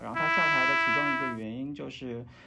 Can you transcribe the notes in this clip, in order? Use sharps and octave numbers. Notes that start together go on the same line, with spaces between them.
E4